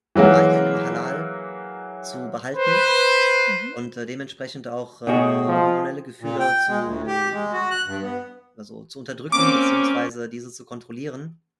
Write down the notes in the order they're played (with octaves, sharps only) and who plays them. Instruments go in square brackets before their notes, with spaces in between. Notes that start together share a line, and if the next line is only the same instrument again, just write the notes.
[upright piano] E3 F#3 G#3 A#3
[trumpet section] B4 C5
[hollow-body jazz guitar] B2 F#4 [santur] G#4 D#5 G5
[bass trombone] F3
[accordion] A#2
G5
G#3
D2
G4
G#3
F#4
F#6
G2
B3
[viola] A#3 C4 [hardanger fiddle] C#4 [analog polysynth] D6